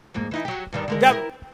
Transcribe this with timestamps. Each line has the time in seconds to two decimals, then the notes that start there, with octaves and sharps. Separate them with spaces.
0.14 F2 G#2 A#3
0.31 E3 D#4 E4
0.45 F#3 G4
0.73 G2 D#3 G3
0.88 D3 G#3 A#4
1.09 E4 F#4 A#4